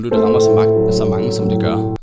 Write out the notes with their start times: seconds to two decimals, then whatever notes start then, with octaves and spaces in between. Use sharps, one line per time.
0.11 A3 A4 C5
0.33 A2
0.41 E4
0.54 A2
0.69 E4
0.76 F#3
0.98 F#3
1.20 F#3
1.42 A2
1.63 A2